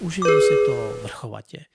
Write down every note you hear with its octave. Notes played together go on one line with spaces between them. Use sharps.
G#4 B4 D6